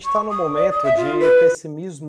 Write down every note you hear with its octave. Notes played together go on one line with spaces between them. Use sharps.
C#6
D#6
D5
D#6
E5
F4
B4